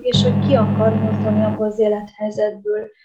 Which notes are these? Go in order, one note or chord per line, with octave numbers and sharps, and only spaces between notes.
G#2 D3 G3 G#3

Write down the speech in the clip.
és hogy ki akar mozdulni abból az élethelyzetből.